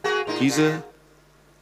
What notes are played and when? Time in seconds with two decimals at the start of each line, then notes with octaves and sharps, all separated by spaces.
0.04 A#3 F#4 G#4
0.27 A2 D#4
0.50 A#2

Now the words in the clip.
diese